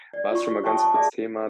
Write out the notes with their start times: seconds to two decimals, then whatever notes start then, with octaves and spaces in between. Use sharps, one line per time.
0.14 D5
0.31 F4 C#6
0.48 G4
0.64 C#5 E5 G5 A5 C#6 D#6
0.79 C#5 A5
0.94 G#4 D5 E5 A5 D6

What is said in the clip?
war es schon mal ganz kurz Thema.